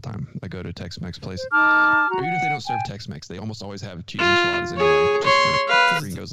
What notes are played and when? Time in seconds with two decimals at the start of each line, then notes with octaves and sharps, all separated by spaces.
1.37 C5
1.51 D#4 A5 D6 F6
2.08 F#4 A#5
2.22 F#5
2.67 G5 G#5
4.19 F4
4.77 G#4 C#5
5.24 C#5 C6
5.68 B4 F5